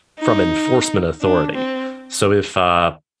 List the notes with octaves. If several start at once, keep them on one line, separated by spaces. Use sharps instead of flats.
D#4
D4
C4